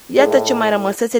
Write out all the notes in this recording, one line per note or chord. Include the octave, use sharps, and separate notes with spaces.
A2 G#3
A3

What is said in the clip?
iată ce mai rămăsese